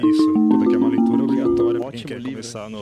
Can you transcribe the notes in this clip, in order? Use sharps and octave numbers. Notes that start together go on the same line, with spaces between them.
D#4
D#4
A3
C4
F4
C#4
A#3
C#4
C#4
F4
F4